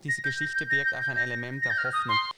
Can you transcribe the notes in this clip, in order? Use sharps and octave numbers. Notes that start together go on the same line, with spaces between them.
A#6
G6
A#6
G6
A#6
G6
G6
A#6
A#6
G6
F6
D#6
C6